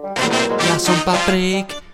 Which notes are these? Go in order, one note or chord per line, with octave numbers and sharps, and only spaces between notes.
A2 E3 F#3 G3 A#3 B4
A#4
F#3 G#3 C4
F4